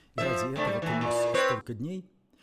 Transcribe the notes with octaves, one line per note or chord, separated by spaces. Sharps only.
F3 E5
C3 A3 D4
G3
A2 E3
A#2
C4 B4 C#5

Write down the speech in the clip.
«И ради этого ты мерз столько дней?»